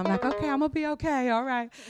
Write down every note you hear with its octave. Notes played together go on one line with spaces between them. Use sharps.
E4
B3
D3
G#3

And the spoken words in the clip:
I'm like, okay, I'm gonna be okay, all right.